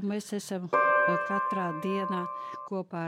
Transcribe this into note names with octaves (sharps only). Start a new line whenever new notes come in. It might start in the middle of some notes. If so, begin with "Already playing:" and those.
C5 D5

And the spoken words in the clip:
mēs esam katrā dienā kopā